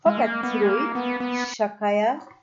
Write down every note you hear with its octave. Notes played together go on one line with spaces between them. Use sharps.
G#3
A#3
B3
G#3
A#3
B3
B3